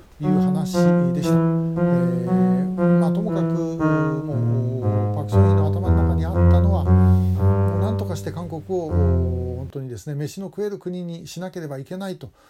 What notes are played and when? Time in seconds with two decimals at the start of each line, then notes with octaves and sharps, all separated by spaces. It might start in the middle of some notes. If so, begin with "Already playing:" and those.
0.24 F#3
0.74 F3
1.25 E3
1.77 F3
2.27 F#3
2.78 F3
3.29 E3
3.80 D#3
4.32 A#2
4.82 G#2
5.33 G2
5.84 E2
6.35 F2
6.86 F#2
7.37 G2
8.89 F2